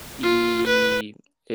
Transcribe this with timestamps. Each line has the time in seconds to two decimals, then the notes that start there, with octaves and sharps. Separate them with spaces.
0.23 F4
0.67 B4